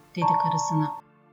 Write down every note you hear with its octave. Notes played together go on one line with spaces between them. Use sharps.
D5 A5 A#5 C#6